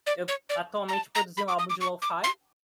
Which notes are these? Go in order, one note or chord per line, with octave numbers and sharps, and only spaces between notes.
D5
C#5
D5
A#5
A5
A#5
B5
D6
D#6
D6
C#6
D6
C6